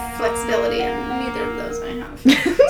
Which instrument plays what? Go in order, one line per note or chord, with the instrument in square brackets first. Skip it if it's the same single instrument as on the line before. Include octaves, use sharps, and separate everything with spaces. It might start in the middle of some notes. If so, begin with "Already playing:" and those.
Already playing: [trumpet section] A#3 [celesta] F#5
[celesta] A#4
A#4
F#5
F#5
A#4
A#4